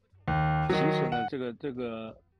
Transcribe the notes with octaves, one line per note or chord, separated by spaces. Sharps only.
D#2
D#3 F#3
F#5